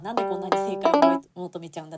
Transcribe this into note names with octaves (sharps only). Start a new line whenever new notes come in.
G3
G3
E4
D4
C#4 E4